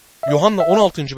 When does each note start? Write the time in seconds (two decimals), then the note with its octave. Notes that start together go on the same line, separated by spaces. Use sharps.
0.23 E5
0.28 D5
0.60 E5